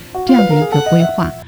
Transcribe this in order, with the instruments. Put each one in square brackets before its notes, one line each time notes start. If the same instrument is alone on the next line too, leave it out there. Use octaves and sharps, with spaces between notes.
[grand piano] F#4
[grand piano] F4 [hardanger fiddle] F5
[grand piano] B4
A#4
G#4
[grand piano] A4 [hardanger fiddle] F#5
[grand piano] D#5
E5